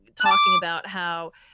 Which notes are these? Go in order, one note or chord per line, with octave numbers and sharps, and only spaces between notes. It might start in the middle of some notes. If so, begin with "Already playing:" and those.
F#6
A5
D6